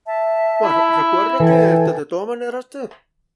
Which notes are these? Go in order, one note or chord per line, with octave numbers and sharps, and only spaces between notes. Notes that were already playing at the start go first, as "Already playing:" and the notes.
E5 A5
E4
E3 A4 G5 G#5